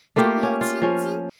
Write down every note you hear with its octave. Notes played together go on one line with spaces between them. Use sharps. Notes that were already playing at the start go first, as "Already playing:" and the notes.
A3 A#3 F4 G4
C#4
F4
F3 C#4